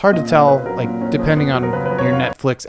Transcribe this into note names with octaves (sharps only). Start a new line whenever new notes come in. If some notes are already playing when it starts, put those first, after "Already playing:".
A#2 D#5
C#4 F5
A#3 B4
F#3 A#4
A#2
C#4
F2
B3
F#3
A#4
C#3 B4
B4
F2
C#5
B3
F5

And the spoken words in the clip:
hard to tell, like depending on your Netflix